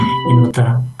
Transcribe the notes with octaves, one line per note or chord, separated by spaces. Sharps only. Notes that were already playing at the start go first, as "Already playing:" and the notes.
Already playing: C3 B5
F3 B3 E4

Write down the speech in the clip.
энэ удаа